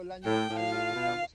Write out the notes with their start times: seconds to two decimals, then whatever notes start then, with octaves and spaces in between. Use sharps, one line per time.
0.24 A2 G5
0.48 A2
0.60 F5
0.72 F4
0.94 B2